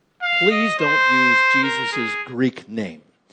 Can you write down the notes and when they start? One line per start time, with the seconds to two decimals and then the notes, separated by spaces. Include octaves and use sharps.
0.22 F5
0.50 D#5
0.79 C5
1.63 A#4
1.92 G#4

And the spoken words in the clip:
please don't use Jesus' Greek name.